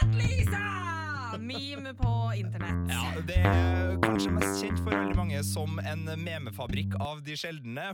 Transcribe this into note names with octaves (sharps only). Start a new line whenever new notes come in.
A2
F2
A2
G2
A2
G2
F2
F2
G2
F2
A2
G2
F2
G2
F2
G2
G2
G2